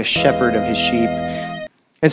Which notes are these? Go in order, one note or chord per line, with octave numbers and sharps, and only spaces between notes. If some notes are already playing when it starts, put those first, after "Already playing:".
E2 E3 G#3 D#5 F5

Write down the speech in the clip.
a shepherd of his sheep. And